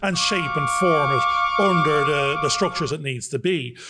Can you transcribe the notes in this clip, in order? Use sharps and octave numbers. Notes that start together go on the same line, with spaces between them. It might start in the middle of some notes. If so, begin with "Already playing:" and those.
F5 C#6 D6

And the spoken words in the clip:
and shape and form it under the, the structures it needs to be.